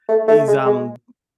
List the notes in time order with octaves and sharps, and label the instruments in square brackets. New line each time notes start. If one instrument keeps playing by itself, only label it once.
[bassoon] A3
A3
G#3
G#3